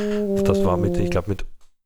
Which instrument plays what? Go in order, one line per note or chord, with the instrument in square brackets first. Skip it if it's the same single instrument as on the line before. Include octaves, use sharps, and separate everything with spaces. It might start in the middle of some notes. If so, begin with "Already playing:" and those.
Already playing: [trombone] G#3
G3
F3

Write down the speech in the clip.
Das war mit, ich glaube, mit